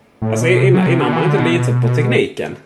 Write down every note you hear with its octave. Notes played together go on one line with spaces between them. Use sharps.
A2
B2
C3
F#3
C3
D3
E3
D3
B2
B2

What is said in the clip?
Alltså innan, innan man inte litat på tekniken.